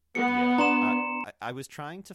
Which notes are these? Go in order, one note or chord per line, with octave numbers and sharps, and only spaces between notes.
B3 C#7
D4 A#5 C6 E7